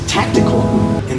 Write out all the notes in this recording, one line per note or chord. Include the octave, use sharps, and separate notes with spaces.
A2
E3 G#3 B3
A2
E3 G#3 B3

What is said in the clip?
tactical in